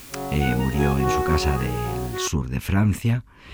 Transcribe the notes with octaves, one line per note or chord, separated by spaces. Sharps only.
C#3 F#3
D#2 F#5
A#5
C#3 F#3
G#5
D#2 F#4
C#3 F#3
F#4
D#2 G#4
C#3 F#3
F#4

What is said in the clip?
eh, murió en su casa del sur de Francia,